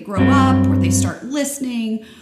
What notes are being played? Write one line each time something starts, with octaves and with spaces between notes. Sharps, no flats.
G2 F#3 C4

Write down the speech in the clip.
grow up, or they start listening,